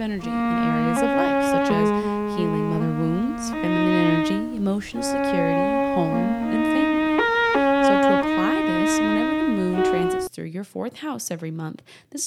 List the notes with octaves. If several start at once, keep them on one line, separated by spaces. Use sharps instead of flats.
A#3
C#4
G#3
G#3
A#3
D#4
C#4
A#3
D#4
A#4
C#4
D#4
F#4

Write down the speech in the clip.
energy in areas of life, such as healing mother wounds, feminine energy, emotional security, home, and family. So, to apply this, whenever the moon transits through your fourth house every month, this